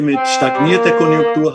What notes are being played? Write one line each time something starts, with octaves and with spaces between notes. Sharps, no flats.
C4
G3
A#3
A#3